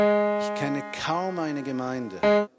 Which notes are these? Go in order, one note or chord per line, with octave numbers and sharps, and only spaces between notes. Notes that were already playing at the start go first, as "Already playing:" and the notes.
Already playing: G#3
G#3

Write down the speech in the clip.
Ich kenne kaum eine Gemeinde,